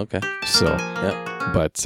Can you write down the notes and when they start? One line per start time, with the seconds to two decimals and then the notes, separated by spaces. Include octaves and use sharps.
0.22 G4
0.42 A5
0.54 A#3
0.66 F3
0.78 G#5
0.96 A#3
1.11 G#4
1.26 F#4
1.40 C#4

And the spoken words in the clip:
okay. So, Yeah. but